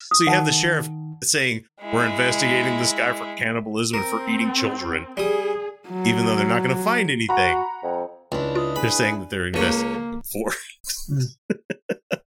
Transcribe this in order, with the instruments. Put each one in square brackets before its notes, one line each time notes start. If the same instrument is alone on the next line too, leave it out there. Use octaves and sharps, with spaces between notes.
[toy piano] D#6
[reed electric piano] D#3 [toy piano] F#5 A5
[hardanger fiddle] G#3 E4
[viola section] C4 [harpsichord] A#4
[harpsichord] G3 D#6 [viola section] G#4
[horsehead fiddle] F#3
[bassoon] F#4 [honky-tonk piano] F#5 A#5 B5
[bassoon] F2
[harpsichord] C#2 [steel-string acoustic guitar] D4 E4
[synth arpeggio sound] F4 [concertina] D#5
[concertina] G#4 B4 [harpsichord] B5
[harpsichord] C#2 C#4 [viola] A#3